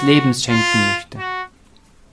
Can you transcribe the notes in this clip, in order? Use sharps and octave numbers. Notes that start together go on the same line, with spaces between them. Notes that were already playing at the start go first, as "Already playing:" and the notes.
Already playing: F#4
F4
F#4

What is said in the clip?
Lebens schenken möchte.